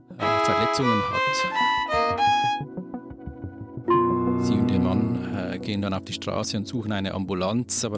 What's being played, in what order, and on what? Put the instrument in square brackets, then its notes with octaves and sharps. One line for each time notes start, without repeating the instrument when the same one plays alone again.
[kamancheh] E4 G#4
B4 D6
C5
A5 B5
A#3 D#5
G#5
[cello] F#2 B2 [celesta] F4 C6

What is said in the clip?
äh, Verletzungen hat. Sie und ihr Mann äh, gehen dann auf die Straße und suchen eine Ambulanz, aber